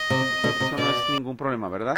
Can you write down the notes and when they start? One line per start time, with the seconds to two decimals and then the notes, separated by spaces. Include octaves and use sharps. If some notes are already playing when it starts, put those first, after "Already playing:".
Already playing: D#5
0.10 C3
0.44 B2 D3
0.60 C3
0.78 B2 D5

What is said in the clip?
Eso no es ningún problema, ¿verdad?